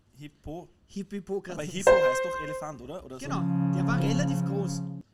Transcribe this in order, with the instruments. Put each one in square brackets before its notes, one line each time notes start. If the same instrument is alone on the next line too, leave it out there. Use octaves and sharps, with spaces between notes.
[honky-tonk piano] C5
[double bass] C#3 F3